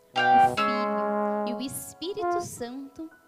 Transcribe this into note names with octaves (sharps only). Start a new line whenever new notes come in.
B2 G4 F5 G5
G#3 C#4 C6 E6
F4